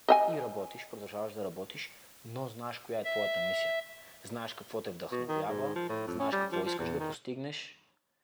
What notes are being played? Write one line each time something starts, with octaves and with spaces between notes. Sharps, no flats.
D#5 E5 G#5
E5
B2
D#3
G#2
F3
A2
F2
C#4
G3
F3
F3
E2
D#3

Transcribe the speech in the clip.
и работиш, продължаваш да работиш, но знаеш коя е твоята мисия. Знаеш какво те вдъхновява, знаеш какво искаш да постигнеш.